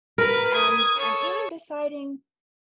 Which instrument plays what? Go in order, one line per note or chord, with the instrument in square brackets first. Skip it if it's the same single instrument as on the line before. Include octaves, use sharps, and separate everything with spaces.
[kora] A#4 [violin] B4
[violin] D#6 G#6
A4 C#5